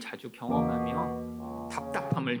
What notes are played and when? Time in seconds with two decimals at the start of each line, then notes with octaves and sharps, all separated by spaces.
0.49 E2 B2 A#3 D6
1.38 C#2
1.79 C#3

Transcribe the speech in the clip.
자주 경험하며 답답함을